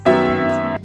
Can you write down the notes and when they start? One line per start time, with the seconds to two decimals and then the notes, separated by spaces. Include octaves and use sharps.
0.05 F#2 D#3 F#3 B3 E5